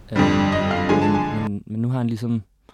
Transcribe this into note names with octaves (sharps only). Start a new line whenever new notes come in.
F2 D3 G3
D#5
F5
D3 F3 G#3 G#5
A5
G#5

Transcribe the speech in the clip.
Øh, men, men, men nu har han ligesom